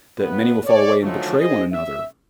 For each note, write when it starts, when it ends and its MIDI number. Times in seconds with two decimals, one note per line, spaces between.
0.19 0.58 37
0.19 0.58 48
0.19 0.58 59
0.19 0.58 71
0.65 0.94 73
0.65 0.94 74
1.02 1.34 50
1.02 1.34 51
1.02 1.34 53
1.02 1.34 54
1.02 1.34 56
1.02 1.34 57
1.37 1.62 64
1.37 1.62 66
1.37 1.62 68
1.37 1.62 72
1.37 1.62 75
1.71 2.03 76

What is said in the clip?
that many will fall away and betray one another.